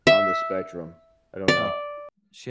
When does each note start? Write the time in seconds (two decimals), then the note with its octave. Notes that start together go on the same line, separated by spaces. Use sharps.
0.07 E5
1.48 D5